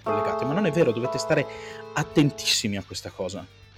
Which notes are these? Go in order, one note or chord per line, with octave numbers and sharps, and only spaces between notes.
A3 G#4
B4 E5